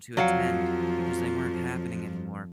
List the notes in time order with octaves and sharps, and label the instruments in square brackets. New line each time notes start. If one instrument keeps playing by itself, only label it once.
[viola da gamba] F2 F3 [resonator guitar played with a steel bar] F#3 F5 F#5